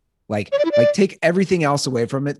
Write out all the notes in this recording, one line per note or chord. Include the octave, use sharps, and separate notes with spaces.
C#5
D5
E4
D5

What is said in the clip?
Like, like take everything else away from it.